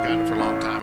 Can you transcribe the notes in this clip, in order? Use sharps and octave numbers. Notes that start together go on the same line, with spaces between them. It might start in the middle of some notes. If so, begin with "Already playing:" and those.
Already playing: A2 F5
E3
A1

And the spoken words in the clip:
gotten it for a long time.